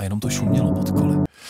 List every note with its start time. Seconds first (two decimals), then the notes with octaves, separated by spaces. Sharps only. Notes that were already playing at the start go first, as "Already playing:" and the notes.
0.23 G1
0.47 F#2 D3
0.71 G1
0.95 F#2 D3